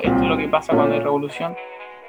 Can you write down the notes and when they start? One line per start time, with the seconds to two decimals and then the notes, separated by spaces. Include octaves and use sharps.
0.04 C2 A#2 F#3 C4 F4
0.71 A#2 A3 C#4 F4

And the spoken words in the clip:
Esto es lo que pasa cuando hay revolución.